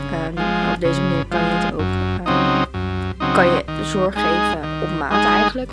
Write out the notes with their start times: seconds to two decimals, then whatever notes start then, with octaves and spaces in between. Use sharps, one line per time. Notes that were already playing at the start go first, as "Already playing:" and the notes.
Already playing: C#3
0.37 F3 G#3
0.85 C#3
1.32 F3 G#3
1.79 F#2
2.26 C#3 F#3 C4 D#4
2.74 F#2
3.20 C#3 F#3 C4 D#4
3.68 D#3
4.16 G#3 D#4 G#4
4.63 D#3
5.11 G#3 D#4 G#4